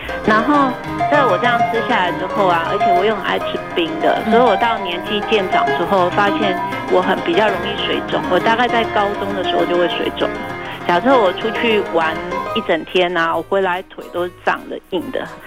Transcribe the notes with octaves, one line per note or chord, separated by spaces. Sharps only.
F2 C5
D#3 G3
F2 D#5
D#3 G3 G5
C3
D#3 G#3
C3 F5
D#3 G#3 D#5
C3 D#5
F3 G#3 F5
C3 F5
F3 G#3 C#5
G2 C5
D#3 G3
G2
C#5
D#3 G3 C5
C3 C5
F3 G#3 D#5
C3 F5
F3 G#3
F2
C3 F3
F2 D#5
C3 F3
G2
F3 G#3
G2 F5
G5
F3 G#3 F5
A#2 F5
G3 G5
A#2 F5
G3
G#2
F3 G#3
G#2 G5
F3 G#3
F2 F5
C3 G3 G#4
F2
C3 G3
C3 D#4
G3 D#4
C3 F4
G3
A#2 C4
F3 G#3 C4
A#2 C#4
F3 G#3 C4
C3 A#3
F3 G#3 A#3
C3
F3 G#3
G#2
D#3 G#3
G#2 C#4
D#3 G#3
A#2
F3 G#3 F4
A#2 F4
F3 G#3
G2
F3 G#3
G2 F4
F3 G#3 D#4
G2 A#3
F3 G#3
G2
F3 G#3
F2 C4
C3 F3
F2
C3 F3
A#2 F4
F3 G#3 F4
A#2 G4
F3 G#3
G#2 A#4
F3 G#3
G#2
F3 G#3
G2 C5
G3 C5
D#5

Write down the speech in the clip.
然后在我这样吃下来之后啊，而且我又很爱吃冰的，所以我到年纪渐长之后，发现我很比较容易水肿。我大概在高中的时候就会水肿。假设我出去玩一整天啊，我回来腿都是胀的、硬的，